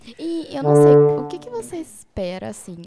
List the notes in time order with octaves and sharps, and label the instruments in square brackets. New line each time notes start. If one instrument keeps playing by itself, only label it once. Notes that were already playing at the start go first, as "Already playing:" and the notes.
[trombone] D3